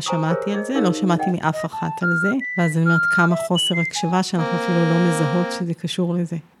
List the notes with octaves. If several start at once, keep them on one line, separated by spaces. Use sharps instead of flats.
C5 G#5 A#5 C#6 D#6
G4 G#4 A#4 C5 C#5 E5
G#4 D#5
D#4 G4 G#4 A#4 C#5 F5
D#5 F#5 G5
D#5
A5
F6
B6
F6
E5
F#7
C7
G#5
A#3 C4